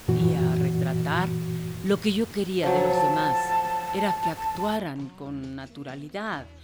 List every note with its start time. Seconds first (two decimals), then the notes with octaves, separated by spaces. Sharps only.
0.08 F#2 A#2 E3 F#4
2.63 F3 F#3 A5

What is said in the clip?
y a retratar, lo que yo quería de los demás era que actuaran con naturalidad,